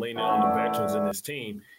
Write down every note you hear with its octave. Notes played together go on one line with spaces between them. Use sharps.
A2 E3 A3 C#4 F#4
E4
D5
D5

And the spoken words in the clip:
laying it on the veterans in this team